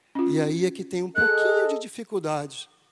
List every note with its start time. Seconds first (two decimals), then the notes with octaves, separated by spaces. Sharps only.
0.15 C#4 F4
1.16 G#4 A4 D#5 F#6